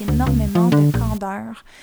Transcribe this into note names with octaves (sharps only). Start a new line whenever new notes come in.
D2
C#2
F3
D3
A#1